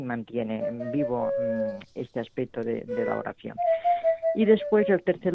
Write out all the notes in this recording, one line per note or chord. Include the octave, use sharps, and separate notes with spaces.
D5
D#5
D5
C#5
B4
F5
E5
F5
E5
E5
D#5
D5
C#5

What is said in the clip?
mantiene en vivo mm, este aspecto de, de la oración. Y después el tercer